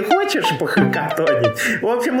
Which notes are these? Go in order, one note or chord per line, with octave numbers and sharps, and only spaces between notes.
F5
A5
C3 G3 G5
A5
D#5
D5
D5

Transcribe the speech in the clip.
хочешь похакатонить? В общем,